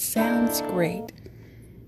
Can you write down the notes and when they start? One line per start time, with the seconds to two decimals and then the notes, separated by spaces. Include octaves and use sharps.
0.16 A#3 C4 D4 E4 A4 A#4 D#5